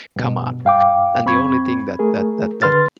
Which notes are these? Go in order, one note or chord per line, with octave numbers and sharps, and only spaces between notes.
G2 B2
G2 F5 G5 D6
F#2 C4 B5 C#6 G#6
A3 G#4 A#4
D3 B4 C6 F6 A6